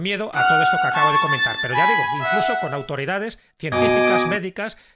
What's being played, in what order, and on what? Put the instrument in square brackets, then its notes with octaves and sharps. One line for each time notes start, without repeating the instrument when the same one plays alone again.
[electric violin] F#5 F6
A5 C#6
A6
G#5 B5
E5 F#5
[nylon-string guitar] B2 [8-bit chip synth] D#5 G#5 [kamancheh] D6 [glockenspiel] G#6